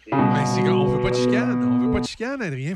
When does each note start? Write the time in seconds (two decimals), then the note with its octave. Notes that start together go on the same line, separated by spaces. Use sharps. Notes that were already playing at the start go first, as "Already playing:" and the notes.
0.12 C#3
0.18 B2 G3
0.51 F#4
0.86 B4
1.18 B3
1.52 B3
1.86 A4